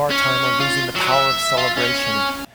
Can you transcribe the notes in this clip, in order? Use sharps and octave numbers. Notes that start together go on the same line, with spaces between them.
C#4
F4
F#3
E5
F4
C#4